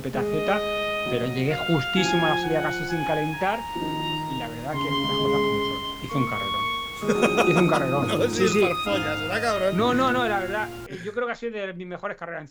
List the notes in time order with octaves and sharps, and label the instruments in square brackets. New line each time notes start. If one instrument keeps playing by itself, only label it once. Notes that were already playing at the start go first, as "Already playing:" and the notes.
[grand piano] G#3 [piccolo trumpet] D#5
[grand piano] F#3
[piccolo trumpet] F5
[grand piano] F3 [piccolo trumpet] G#5
[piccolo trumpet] F#5
G#5
A#5
[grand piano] F3
D#3
[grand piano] C#3 [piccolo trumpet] C6
[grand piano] C#3
G#3
G#3
[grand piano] A#3 [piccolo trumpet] C#6
[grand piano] G#3 [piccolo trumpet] D#6
[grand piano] F#3
F3
F#3
F3
D#3
F3
G#2
A#2
G#2
[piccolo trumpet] D#6
[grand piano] G#2 [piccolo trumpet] F5
[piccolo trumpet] D#5
[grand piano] A#2
[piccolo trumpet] F5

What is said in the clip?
Petaceta, pero llegué justísimo a la salida casi sin calentar y la verdad que las cosas como son. Hice un carrerón. Hice un carrerón. no, sí, sí. ¿será cabrón? No, no, no, la verdad, eh, yo creo que ha sido de mis mejores carreras